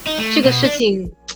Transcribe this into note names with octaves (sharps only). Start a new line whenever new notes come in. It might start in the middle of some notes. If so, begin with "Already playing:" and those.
D#4
A3
B2
D4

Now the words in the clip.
这个事情